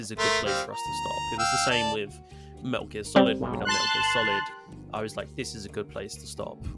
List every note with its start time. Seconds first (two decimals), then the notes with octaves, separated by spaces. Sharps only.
0.19 A3 A#4 C6
0.45 G3 C4 F5
0.72 A#5
1.39 F5 G5 E6
1.70 D5 A5
3.16 G3 C4
3.40 B1
3.65 A5 C6 F#6